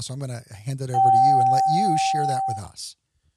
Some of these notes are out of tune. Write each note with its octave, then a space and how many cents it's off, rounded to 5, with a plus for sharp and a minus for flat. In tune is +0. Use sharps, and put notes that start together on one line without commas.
G5 -20